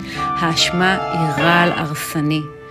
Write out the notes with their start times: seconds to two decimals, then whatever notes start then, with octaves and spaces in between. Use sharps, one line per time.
0.14 D3 G5 D6
0.59 A4 D#5 F5
0.97 E5 F#5 G#5
1.38 A2 D4 C#5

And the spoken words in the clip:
האשמה היא רעל הרסני.